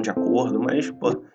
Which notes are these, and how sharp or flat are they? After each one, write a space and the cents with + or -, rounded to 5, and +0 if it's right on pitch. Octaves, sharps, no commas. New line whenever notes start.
C4 +0 E4 +0 A4 +0